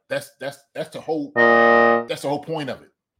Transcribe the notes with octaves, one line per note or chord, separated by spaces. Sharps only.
A#2 D#5